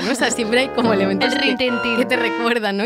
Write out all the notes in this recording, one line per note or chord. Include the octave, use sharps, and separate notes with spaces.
D2 G#4
A#2 F#3 D4 F4 E5
F#5 A#5 G6
A#2 B4 F6
E4 A#4